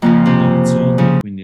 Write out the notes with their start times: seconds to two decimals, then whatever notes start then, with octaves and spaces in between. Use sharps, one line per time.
0.02 F2 C#3 F3 A#3
0.26 C3 C4
0.98 C#3 F3